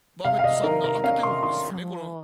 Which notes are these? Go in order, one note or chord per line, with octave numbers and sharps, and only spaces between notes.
C3 F5
F5
C3 D#5
D#3 A#4
C3 A#4
C#4 F5
C3 C6
D#3 C6